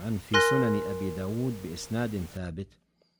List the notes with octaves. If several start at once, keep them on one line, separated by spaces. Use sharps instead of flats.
A#4 G#5 C6 F#6 A#6